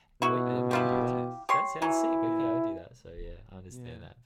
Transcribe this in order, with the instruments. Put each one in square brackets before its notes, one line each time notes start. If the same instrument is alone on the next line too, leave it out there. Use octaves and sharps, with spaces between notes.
[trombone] B2 [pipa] E4 F#4
[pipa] E4 F4 G4
G4 C#5 C6
[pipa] E3 F#3 [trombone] E4